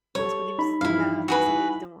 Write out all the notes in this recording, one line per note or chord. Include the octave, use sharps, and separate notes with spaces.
G3 A4 C#5
D#4 B5
G2 E3 F3 E4 F5
F#4 G#4 B4
E4